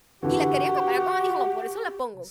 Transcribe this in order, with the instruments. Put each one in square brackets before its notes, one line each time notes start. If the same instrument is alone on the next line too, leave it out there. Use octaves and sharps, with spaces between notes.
[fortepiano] D3 E3 [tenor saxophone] F#4 [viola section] G4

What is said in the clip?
Y la querían comparar con Annie Hall, por eso la pongo, Sí.